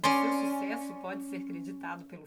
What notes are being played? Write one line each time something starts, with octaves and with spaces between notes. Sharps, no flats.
C#4 D5 C6